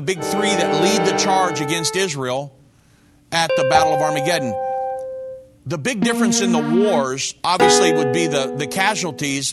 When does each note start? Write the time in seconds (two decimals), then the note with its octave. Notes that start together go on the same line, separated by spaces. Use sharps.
0.18 G2 D#3 G3 A4 F#5 G5
3.49 C5
3.75 G5
6.02 A#3
7.60 B3 G#4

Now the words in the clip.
big three that lead the charge against Israel at the Battle of Armageddon. The big difference in the wars, obviously, would be the, the casualties,